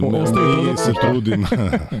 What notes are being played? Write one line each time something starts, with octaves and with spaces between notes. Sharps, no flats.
E2 E3 F3 G#4
E3 G4 G#4 A#4 D6
G#4
E3 A4
F2 F3 A4 C#5 A#5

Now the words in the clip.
Ostaju mi dodatno, se šta? trudim.